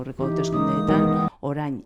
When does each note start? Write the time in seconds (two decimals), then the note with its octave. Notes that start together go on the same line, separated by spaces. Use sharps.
0.19 E3 D#4 E4 G4
0.53 G#3 A#3 D#4 D#6
0.89 D#3 E3 G#3 B3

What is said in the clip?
aurreko hauteskundeetan, orain